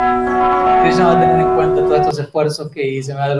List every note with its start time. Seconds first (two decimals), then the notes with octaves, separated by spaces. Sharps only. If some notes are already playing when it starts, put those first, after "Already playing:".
Already playing: B2 E4
0.27 F#3 C#4
0.40 E4
0.52 C#4
0.60 F#3
0.66 B2 A3
1.06 F#3
1.46 F#2
1.85 F#3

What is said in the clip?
Krishna va a tener en cuenta todos estos esfuerzos que hice, me va a dar